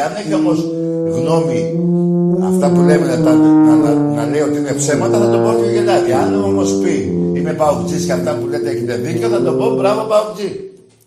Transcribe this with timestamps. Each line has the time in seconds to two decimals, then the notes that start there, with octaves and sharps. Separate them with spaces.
0.25 D#3
0.54 E3
1.72 F3
2.31 F#3
2.61 F3
2.90 E3
3.20 D#3
3.78 D3
4.37 D3
4.67 C#3
4.96 A#2
5.55 A#2
6.14 G2
6.43 G2
7.02 F2
7.61 F2
8.21 A#2
8.79 B2
9.08 A#2
9.38 C3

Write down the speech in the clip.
Αν έχει όμως γνώμη αυτά που λέμε να, τα, να, να, να λέει ότι είναι ψέματα, θα τον Πόρθιο Γελάδη. Αν όμως πει είμαι ΠΑΟΚτζής και αυτά που λέτε έχετε δίκιο, θα τον πω μπράβο ΠΑΟΚτζή.